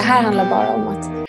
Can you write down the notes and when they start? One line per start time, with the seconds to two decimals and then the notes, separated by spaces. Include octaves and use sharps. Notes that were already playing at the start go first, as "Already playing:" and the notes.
Already playing: A#2 G#3 B3
0.29 G4
0.78 E2 D#3 A#3